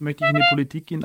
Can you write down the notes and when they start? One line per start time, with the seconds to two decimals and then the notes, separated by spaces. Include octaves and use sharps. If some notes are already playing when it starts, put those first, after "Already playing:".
0.21 E5
0.34 E5
0.39 F5